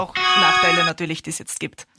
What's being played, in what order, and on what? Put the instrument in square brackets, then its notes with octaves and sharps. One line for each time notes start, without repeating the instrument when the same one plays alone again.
[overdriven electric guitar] F#4 [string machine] D#6 G#6